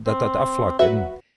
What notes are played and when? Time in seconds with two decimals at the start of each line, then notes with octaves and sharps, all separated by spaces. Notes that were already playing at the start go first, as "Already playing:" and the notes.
0.06 C4
0.79 F#3 F#4 B4 E5